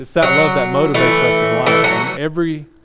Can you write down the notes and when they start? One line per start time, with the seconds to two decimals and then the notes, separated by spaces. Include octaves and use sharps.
0.23 F#3
0.94 E3 A3
1.66 E3 A3
1.84 F#3